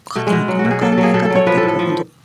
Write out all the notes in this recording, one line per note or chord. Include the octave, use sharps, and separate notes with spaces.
B2 A3
G#3
B2
F#3
F#4
B2
G#4
F#3 A4
A4
F#3
G#4
B2 A4
A4
F#3
C#5
F3 B4
A4
A2
A4
F3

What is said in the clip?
か。でもこの考え方ってこう本当